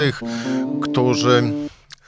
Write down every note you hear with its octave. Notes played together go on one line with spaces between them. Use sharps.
A#2
C3
D3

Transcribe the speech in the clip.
tych, którzy,